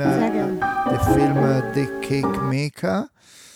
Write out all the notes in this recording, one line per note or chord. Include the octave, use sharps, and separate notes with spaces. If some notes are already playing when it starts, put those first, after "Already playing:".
F#3 C#4 D#4 F#4 G4
G5 D6 D#6 G6
B3 C4 D5
C#3 C4 D#4 E4 G#4 G5
A3 C#4 G4 C#5
G3 C#4 A#4 D6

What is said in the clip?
äh, Sehr gern. Der Film äh, The Cake Maker